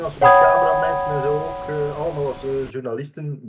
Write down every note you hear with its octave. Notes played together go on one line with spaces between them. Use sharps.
C#5 F#5 G5 B5 D#6 G#6